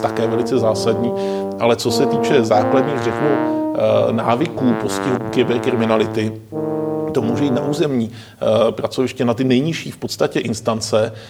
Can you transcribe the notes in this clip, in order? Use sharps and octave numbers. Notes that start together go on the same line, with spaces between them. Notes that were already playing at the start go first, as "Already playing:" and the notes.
Already playing: A2
A#3
F2 G3
G2
A2 A#3
A#2 C4
D#4
C3
A#2
A2
G2
A2
A2 D#3
G2 D3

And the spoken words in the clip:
také velice zásadní, ale co se týče základních, řeknu, eh, návyků postihu kyberkriminality, to může jít na územní eh, pracoviště, na ty nejnižší v podstatě instance,